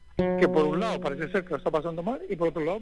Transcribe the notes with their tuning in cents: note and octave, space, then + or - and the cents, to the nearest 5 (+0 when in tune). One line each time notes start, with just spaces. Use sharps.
F#3 -30